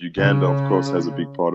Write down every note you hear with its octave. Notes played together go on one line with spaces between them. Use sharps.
C#3